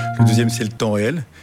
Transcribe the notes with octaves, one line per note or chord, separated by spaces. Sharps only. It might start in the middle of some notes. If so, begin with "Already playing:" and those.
Already playing: A#2 F5
A#2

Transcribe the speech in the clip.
Le deuxième, c'est le temps réel.